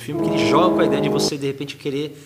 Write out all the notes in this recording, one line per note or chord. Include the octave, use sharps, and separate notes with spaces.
D#2 D#3 G#3 E4
F#4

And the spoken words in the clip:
filme, porque ele joga com a ideia de você, de repente, querer.